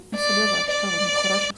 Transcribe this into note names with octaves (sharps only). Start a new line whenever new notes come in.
D5
D5